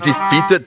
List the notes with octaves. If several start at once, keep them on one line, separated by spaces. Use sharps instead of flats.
F3
G3
D#4
G3